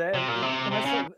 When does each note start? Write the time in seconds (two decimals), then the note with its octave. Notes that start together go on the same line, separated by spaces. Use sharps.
0.14 C3
0.28 A#2
0.42 C3
0.71 C3
0.85 C#3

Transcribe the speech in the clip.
é, é, começa